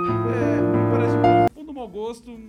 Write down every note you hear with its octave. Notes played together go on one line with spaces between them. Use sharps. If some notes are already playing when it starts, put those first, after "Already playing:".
Already playing: F3 D#6
A2
A#3
D4
F3
A2
A#3
D4
F3 F5